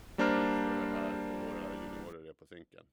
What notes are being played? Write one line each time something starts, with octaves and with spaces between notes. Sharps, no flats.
G3 A#3 D4 C5 A#5 F6